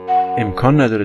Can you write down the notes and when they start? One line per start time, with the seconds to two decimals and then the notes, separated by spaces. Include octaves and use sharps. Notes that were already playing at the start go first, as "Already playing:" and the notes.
Already playing: F#2
0.08 F#5